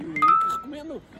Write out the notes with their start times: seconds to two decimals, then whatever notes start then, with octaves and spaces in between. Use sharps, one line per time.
0.16 C7
0.22 D#6
0.28 E6